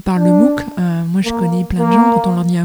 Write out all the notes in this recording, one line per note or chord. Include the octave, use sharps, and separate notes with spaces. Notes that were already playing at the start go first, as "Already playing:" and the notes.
D4
A#3
A#3